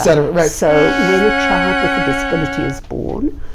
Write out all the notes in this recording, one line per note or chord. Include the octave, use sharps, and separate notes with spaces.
C#4 F#5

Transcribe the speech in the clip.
cetera, right. So when a child with a disability is born,